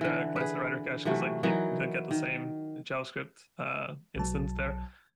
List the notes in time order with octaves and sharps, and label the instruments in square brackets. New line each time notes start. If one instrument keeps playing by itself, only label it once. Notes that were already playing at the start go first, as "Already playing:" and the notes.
[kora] D3 E3
G#4 B4
C3 E3 F#3 A3
E3 F#3 D#4 A#4
D#3
[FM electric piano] B1 F#3 A5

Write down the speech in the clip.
the client side router cache because like you, don't get the same JavaScript uh, instance there.